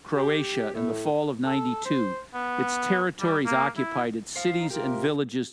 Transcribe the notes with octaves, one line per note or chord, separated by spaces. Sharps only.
G4
A2
A4
C5
B3
G3
A#3
E4
C5 F5
D#4
C3 F4 G4 A#4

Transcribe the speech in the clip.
Croatia in the fall of 92. Its territories occupied, its cities and villages